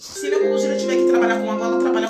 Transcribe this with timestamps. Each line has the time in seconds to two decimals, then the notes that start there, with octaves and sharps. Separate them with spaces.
0.16 G4
0.24 G#4
0.32 A#4
0.41 G#3 C5
0.80 C4 F4
1.18 G#3
1.56 C4 F4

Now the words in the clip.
se minha pombogira tiver que trabalhar com água, ela trabalha